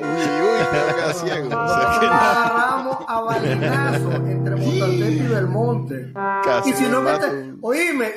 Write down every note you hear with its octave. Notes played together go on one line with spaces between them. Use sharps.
F4 F#4 B4 F5
A#3
A5 A#5
C3 E3 A#3 G4
G3
G4